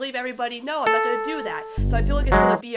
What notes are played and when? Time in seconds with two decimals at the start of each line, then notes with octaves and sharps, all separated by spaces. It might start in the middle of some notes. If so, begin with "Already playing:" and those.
0.87 A4
1.77 G1
2.32 F#3 G#3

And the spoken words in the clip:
leave everybody. No, I'm not gonna do that. So I feel like it's gonna be